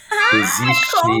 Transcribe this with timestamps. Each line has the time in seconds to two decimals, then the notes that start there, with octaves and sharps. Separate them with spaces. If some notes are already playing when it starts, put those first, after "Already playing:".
0.19 D6 F6
0.65 C6 E6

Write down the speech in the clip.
Existe Conta.